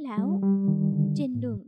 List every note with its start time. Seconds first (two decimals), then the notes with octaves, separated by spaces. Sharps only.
0.18 G3
0.43 G3
0.68 D#3
0.92 D3
1.35 A2